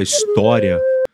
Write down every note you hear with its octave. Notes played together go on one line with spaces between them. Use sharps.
D5
A4
G#4
C5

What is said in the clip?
história